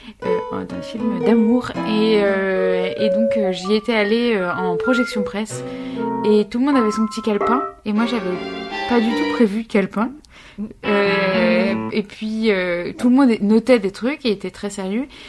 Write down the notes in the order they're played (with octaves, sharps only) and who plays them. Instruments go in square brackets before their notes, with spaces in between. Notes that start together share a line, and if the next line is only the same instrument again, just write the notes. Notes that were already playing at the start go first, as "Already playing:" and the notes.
[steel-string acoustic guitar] A4 B4
C#4 D#4
A3 B3
A#4 F#5
F3 C4 E4 D5 G#5
G#3 D#5 E5
[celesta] A#4
D5
C#5
C#5
F#5
D6
A#6
F6
A4
F6
C7
B4
[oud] C3 F#3 B3
[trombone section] A3 A#4
[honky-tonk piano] C6 E6
[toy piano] G4 F5 [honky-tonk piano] D#5 D6 E6
[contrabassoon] G#2 [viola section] F3 A3 G4 [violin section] C#5
[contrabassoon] F#2 [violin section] F5
[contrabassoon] G#2 [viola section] E4 C#5 [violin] G4 [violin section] A5
[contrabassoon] G2 [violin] A#4 [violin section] B4 B5 D7
[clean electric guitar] G3 C#4 E4 F#4
F3 E4 G4 G#4
G3 A3 A#3 C#5 E5 F5
A2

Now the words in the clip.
euh, dans les films d'amour, et et donc j'y étais allée en projection presse, et tout le monde avait son petit calepin, et moi j'avais pas du tout prévu calepin. Euh, et puis euh, tout le monde notait des trucs et était très sérieux,